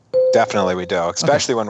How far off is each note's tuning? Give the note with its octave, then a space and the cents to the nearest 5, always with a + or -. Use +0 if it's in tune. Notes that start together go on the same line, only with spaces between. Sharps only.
C5 -30